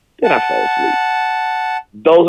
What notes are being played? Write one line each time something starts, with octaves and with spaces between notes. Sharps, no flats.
F#5 A5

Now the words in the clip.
then I fell asleep. Those